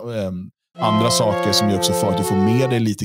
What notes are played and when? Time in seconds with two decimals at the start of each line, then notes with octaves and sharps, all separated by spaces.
0.77 F3 E5 C6
1.27 C#5 F5
1.77 A4
2.22 F#4